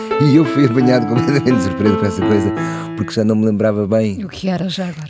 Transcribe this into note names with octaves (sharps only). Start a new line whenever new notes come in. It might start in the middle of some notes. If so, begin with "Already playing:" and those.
Already playing: A3
A4
E4
D3
E3
C4
A3
A2
E3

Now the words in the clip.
e eu fui apanhado completamente surpresa por essa coisa porque já não me lembrava bem. O que era já agora?